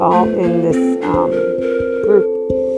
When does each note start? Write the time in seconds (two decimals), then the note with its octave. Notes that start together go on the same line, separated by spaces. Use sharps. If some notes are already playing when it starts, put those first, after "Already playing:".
0.12 A3
0.42 A#3
0.72 C4
1.01 D4
1.31 A#4
1.61 A#4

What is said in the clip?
all in this um, group.